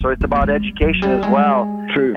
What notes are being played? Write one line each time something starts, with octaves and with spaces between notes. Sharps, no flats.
A3
A#3
G3
G#3
F#3
G3
G#3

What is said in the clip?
So it's about education as well. True.